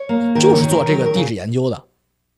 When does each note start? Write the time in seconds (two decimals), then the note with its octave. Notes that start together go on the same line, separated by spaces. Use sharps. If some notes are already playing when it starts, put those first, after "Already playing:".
Already playing: C#5
0.09 A#3
0.35 D#3 A#4
0.50 A#4
0.53 C#5
0.62 D#3
0.71 A#4
0.88 F#3 A#4
1.06 A#4
1.15 C#3